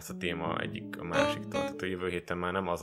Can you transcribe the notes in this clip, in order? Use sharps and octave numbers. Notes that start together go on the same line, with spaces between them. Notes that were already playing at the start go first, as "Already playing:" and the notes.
F#3
C#4
A2
G#3
D4
A4
C#4
A2 D4
G#3
C#4 D4
A4